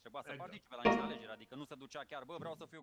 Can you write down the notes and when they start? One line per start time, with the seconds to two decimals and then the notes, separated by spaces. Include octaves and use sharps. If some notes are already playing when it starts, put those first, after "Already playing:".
0.85 A#3 F#4 A#4 D#5 D#6